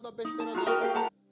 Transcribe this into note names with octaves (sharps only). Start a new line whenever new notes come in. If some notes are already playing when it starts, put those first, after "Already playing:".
D#4
A5
F4 F#4 A#5
F#4 A#4 D#5 G5
G4 F5 G5
F#5 A5 A#5